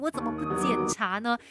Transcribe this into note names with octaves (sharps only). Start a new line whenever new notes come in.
D#2 C#6
D#6
D#3 F#3 B3
D6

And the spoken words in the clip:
我怎么不检查呢？